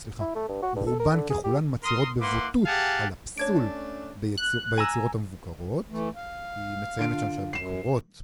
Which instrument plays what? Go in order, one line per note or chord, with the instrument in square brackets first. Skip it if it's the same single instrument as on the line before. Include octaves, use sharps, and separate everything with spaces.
[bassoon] E4
A3
G2
F#4
G2
A4
A#4
D3
G#4
G4
[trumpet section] A#4 C6 D#6
A#3 E4 B4 F#5 C6 D6
G4 G#4 F5 F#5 G#5 A5
[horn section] A3 C#4 D4 [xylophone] C#5 G#6 D7
[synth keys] F#6
[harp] G#5 A#5 E6
[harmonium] E3 A3
F5
[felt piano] D3 F4 D7
[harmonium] F#2 [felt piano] C7 E7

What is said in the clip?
סליחה, רובן ככולן מצהירות בבוטות על הפסול ביציר, ביצירות המבוקרות. היא מציינת שם שהביקורות